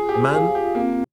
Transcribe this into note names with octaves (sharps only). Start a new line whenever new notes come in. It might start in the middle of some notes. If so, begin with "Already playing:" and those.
Already playing: F4 G#4
G4
G#4 C5
G#4 F5
F4 G4
A#3 C4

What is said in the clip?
men